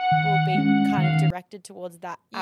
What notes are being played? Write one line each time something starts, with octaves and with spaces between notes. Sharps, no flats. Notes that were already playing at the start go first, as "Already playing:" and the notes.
Already playing: F#5
D#3
G#3 C#4
D#3 F5